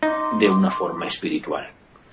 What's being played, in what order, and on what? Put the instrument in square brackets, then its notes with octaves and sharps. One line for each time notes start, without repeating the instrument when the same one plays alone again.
[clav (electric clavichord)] D#4 [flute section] C6 D6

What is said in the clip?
de una forma espiritual.